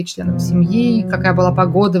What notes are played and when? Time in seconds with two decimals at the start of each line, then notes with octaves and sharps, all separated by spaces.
0.21 E2 B2 F3
0.66 F#3
1.09 E2 C3
1.54 D3